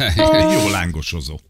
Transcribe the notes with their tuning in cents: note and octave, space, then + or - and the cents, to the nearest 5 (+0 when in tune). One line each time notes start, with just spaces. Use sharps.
D#4 +10